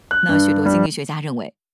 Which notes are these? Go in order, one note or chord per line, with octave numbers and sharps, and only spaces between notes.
F#6
G2
G3